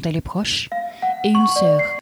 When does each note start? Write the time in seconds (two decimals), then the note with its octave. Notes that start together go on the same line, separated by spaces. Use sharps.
0.72 F5
1.02 F#5
1.35 C#6
1.56 D5
1.79 C7